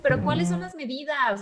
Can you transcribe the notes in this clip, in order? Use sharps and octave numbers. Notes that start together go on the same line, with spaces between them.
D3
G#2
F#3
B2
F3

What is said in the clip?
Pero ¿cuáles son las medidas?